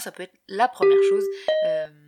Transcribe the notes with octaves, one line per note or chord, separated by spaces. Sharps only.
G4
D#5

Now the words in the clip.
ça peut être la première chose